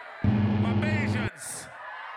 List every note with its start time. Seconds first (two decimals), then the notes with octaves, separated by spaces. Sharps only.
0.24 G#1 G2 A#2 G#3